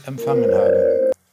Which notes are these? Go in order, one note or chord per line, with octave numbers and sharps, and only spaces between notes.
A#3 C#4 F4 A#4
B4
C5
C#5
D5
A3 C4 E4 C5